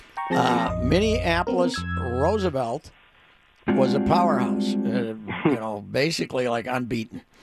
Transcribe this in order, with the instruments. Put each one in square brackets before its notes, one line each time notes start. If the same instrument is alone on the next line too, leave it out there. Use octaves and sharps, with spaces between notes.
[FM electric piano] G5 A#5 C#6
F3 C4 G#4 A5 A#6
A1 F2 D#5
B3 C4 A#4
F2 E6 G#6
[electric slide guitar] G3 G#3 C4 D4 F4 F#4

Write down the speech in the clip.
Uh, Minneapolis Roosevelt was a powerhouse. Uh, you know, basically like unbeaten,